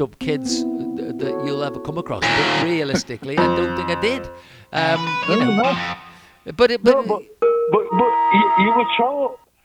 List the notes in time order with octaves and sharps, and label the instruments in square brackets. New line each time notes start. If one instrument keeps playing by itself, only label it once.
[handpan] C4
B3 E4
F#4 A4 C#5
[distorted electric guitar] D#2 A#2
[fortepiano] F2
[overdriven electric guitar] C#3
B4
B4
C#5
F#5
F3
F2
[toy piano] A#4
[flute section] E4 A#5 D#6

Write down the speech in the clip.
up kids uh, th- that you'll ever come across. But realistically, I don't think I did. Um, you know, no, but it, but, no, but but but you, you were taught,